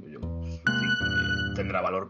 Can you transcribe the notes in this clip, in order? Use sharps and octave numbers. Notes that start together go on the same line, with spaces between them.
E2
C3 G#3 A#3 F#6
E2 G2 A#2